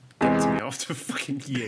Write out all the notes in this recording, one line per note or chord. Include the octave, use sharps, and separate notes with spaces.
E2 C3 E3 G#3